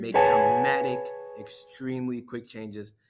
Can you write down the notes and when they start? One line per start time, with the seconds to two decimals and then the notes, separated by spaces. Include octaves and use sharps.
0.14 G#4 B4 C#5 F#5 G#5 A5